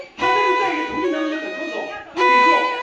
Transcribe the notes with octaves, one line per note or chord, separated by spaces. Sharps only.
B4
B4
C#5
D#5
B4